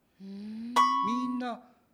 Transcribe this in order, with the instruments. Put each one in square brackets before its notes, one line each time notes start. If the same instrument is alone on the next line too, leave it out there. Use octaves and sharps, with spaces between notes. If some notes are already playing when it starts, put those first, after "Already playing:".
[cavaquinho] B5 C#6